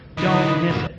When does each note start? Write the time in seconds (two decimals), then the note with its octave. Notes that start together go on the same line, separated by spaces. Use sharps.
0.17 D3 E3 D#4 B4
0.70 C2 F#2 A#2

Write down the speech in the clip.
Don't miss it.